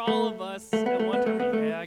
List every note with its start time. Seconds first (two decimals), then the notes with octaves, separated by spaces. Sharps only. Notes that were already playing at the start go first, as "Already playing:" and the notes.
0.07 A3
0.73 A3
0.86 B3
1.00 A3
1.13 B3
1.26 A3
1.40 B3
1.53 A3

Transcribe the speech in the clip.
all of us at one time were, yeah, I